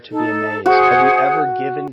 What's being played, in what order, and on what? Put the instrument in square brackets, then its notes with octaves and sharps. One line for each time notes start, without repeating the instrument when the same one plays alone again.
[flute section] D#4 A4
[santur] F#4 [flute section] G#4 C5 F#5